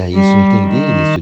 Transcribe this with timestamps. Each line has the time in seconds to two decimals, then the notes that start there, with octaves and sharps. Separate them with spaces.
0.14 G3
0.66 D#3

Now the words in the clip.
a isso, entender isso